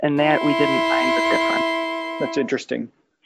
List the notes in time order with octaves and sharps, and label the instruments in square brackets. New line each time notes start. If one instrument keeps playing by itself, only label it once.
[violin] E4 C6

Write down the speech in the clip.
And that we didn't find the difference. That's interesting.